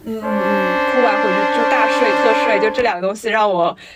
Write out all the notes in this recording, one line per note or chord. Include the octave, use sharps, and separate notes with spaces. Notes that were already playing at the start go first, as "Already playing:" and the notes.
C#4 D4 C5